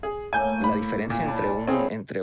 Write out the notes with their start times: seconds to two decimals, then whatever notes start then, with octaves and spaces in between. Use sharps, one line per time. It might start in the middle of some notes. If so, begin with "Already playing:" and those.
0.03 G#4
0.33 A2 A3 A#3 G#5 G6
0.64 B5
1.10 A#2
1.26 D5 A5 B5
1.67 C4 E4 F4 G#4 C#5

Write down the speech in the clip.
la diferencia entre un entre